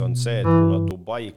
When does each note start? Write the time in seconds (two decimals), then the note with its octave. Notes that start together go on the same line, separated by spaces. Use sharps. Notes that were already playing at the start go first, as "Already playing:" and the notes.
Already playing: B2
0.44 G2 E3